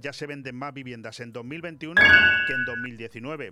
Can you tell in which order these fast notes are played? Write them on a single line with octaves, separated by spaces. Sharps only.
G#6 C#7 F7 F#6 E7